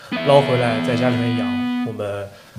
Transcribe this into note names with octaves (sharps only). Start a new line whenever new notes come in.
B3 E5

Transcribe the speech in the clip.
捞回来在家里面养。我们